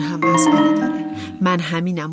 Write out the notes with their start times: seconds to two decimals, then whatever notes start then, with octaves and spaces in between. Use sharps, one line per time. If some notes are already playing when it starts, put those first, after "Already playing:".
Already playing: D4
0.22 E3 E4
0.34 D#4
0.47 D4
0.53 G#3
0.58 D#4
0.81 B3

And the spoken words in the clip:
هم مسئله داره. من همینم